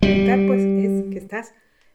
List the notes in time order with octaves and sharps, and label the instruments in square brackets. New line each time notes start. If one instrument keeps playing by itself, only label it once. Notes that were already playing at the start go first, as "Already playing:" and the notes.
[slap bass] G3